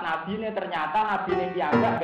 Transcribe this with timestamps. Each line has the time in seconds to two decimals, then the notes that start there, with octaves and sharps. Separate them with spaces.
1.29 F#4 G4
1.71 G2 A#2 A#4 B5